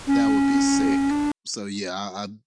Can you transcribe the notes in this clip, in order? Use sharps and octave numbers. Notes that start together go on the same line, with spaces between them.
C#4
D4